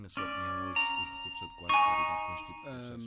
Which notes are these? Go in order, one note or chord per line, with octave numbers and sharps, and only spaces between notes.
C#4 D5
A#5
D#4 G#5 C#6